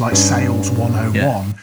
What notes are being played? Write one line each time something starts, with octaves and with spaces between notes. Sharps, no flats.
G2 C#4